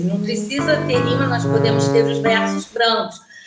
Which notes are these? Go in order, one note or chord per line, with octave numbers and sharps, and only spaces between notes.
G#3
G1 D3 E4
A#2 E3 C#4
C#3
G3 D4